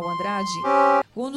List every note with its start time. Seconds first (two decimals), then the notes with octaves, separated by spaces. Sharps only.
0.01 C6
0.63 C4 C#4 G4